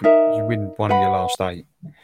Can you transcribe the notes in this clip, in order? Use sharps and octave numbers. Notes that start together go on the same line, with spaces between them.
D#4 A#4 E5
B4 F#5 B5